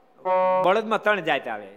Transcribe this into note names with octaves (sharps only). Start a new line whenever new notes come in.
F#3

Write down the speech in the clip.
બળદમાં ત્રણ જાત આવે.